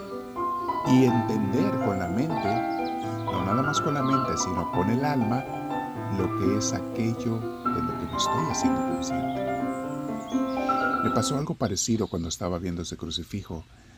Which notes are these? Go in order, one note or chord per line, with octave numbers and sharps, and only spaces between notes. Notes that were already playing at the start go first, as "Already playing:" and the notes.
Already playing: G3 D6
B3
F4 C6
F4
B5
E3 A5
G5
A2 A5
C3
C4
B3 F5
E3
A3 A5
G5
F5
E4 G5
B3 G5
A2
B3 B5
D6
G3 E6
F6
F3 E6
D6
A3 C6
E6
B3 D6
B5
B3
B5
C3 A5
C3
F3 G5
G5
D3
G5
B3 A5
A2
E4 D6
C4
E3
B3
B3
F4
B2 E6
E2
G3 C6
A5
E2 B5
G5
C4 G5
F4
C3 F5
F5
G3 D5
F5
C4
D3
A3
C4
D4 G5
E6
B3 F6
E6
F2 E6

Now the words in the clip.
Y entender con la mente, no nada más con la mente, sino con el alma, lo que es aquello de lo que me estoy haciendo consciente. Me pasó algo parecido cuando estaba viendo ese crucifijo